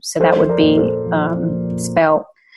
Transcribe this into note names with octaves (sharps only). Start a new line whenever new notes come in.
F3 A4 C5
F3
A#4 D5
A#2
A4 C5
A#2
F3
F3
A#2
A#2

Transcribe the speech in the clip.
So that would be um, spelled